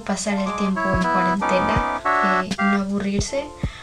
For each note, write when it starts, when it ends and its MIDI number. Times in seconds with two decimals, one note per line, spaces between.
0.46 0.69 56
0.46 0.69 86
0.76 1.02 64
0.76 1.02 73
1.04 1.34 59
1.04 1.34 64
1.41 1.97 59
1.41 1.97 61
1.41 1.97 63
1.41 1.97 86
2.05 2.40 62
2.05 2.40 66
2.05 2.40 73
2.05 2.40 76
2.58 2.76 67
2.58 2.76 77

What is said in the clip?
pasar el tiempo en cuarentena eh, y no aburrirse